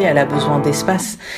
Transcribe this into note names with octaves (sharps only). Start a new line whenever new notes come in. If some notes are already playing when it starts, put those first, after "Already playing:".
Already playing: A2 E3 A3 E4 G4
A2 E3 A3 E4 G4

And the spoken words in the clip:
Elle a besoin d'espace.